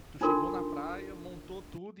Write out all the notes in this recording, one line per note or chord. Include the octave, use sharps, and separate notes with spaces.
D4 D#4 F4 A4 A#4 C6